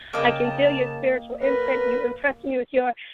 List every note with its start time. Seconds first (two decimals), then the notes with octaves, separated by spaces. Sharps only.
0.13 C#3 A#3 D#5 G5 A5
1.40 F#3 A#4 B4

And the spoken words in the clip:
I can feel your spiritual imprint. You impress me with your